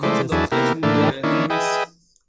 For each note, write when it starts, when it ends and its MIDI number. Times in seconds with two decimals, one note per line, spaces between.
0.03 0.22 56
0.03 0.22 57
0.03 0.22 64
0.03 0.22 72
0.03 0.22 74
0.32 0.45 40
0.32 0.45 54
0.32 0.45 62
0.32 0.45 64
0.32 0.45 68
0.32 0.45 81
0.52 0.73 48
0.52 0.73 58
0.52 0.73 59
0.52 0.73 64
0.52 0.73 67
0.52 0.73 70
0.83 1.10 45
0.83 1.10 50
0.83 1.10 52
0.83 1.10 57
0.83 1.10 58
0.83 1.10 62
1.23 1.46 51
1.23 1.46 58
1.23 1.46 61
1.23 1.46 62
1.23 1.46 64
1.50 1.84 68
1.50 1.84 71
1.50 1.84 75
1.50 1.84 76
1.50 1.84 79